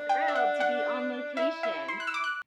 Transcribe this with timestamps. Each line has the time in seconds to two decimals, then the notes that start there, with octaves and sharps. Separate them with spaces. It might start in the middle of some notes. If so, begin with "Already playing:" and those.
Already playing: D4
0.09 G5
0.28 E5
0.36 F#5
0.60 F#5
1.37 E4 E5
1.63 E5
1.88 C6
2.00 F#6
2.07 E6
2.14 D6
2.24 F#6